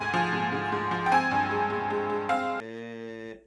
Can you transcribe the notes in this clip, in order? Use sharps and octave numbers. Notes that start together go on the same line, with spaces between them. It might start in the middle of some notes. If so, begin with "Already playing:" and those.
Already playing: D2 G#2 G#5
F3
G#2
G#2
G#2
F3
G5
C4 G#5
G2
G#3
G#3
G#3
G#3
C4 F5